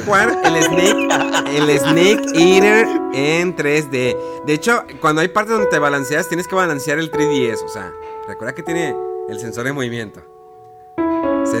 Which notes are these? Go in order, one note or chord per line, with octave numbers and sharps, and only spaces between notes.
F#4
E4
C#4
C#4
F#4
E4
B4
B4
A4
F#4
E4
C#4